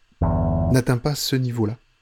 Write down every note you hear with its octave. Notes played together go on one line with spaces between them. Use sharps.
G1 E2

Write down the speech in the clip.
n'atteint pas ce niveau-là.